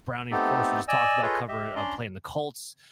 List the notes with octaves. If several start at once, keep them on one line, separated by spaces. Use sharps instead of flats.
A3 B3 C4 D#4 G4 A4
D5 D#5 G#5 E6
F4 G#4 A4 B4 C#5 D#5
G4 D#5 E5
C#4 D4 D5 A#5 C6